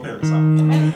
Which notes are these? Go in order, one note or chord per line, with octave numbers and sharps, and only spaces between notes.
D#3